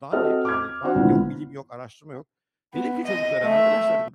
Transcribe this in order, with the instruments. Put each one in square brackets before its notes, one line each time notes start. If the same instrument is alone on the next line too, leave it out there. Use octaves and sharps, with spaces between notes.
[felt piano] C4 F#4 A4 D#5 D#6 F6
D6 F6 G#6
C4 D4 F#4 C5 F#5
G#1 A#2 D3 E3 B3 E4
[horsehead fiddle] B3
D#5
A3 E5